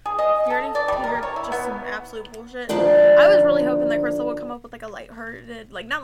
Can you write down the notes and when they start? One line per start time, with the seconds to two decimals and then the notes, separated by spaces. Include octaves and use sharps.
0.06 G#4
0.19 D#5
0.50 A4
0.75 D5
0.88 G3
1.04 A#4
1.23 C#5
1.36 E4
1.52 B3
2.69 D2 D#3 F3 D4 G5